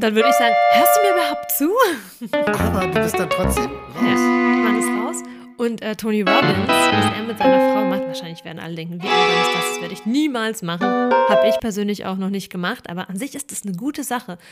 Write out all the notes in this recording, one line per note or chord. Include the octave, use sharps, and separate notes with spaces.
D5 F5
D4
G#3
F2
F#4
A3
F#4
C#5
C2
G#4
B3 F4
C#4 E4 G#4 C#5 E5 F#5
D3 F3 A3 F#4 C6
G2
B3 E4 B4 D#5 E5 G5
G#2 G#3 A3 D#4 G5
C4 G#5
B3 F#4 G#4 D6 E6 B6
B3 D5 F#5
A#4 C5
E5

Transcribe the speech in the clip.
Dann würde ich sagen, hörst du mir überhaupt zu? Aber du bist dann trotzdem raus. Ja, man ist raus. Und äh, Tony Robbins, was er mit seiner Frau macht, wahrscheinlich werden alle denken, wie albern ist das, das werde ich niemals machen. Habe ich persönlich auch noch nicht gemacht, aber an sich ist das eine gute Sache,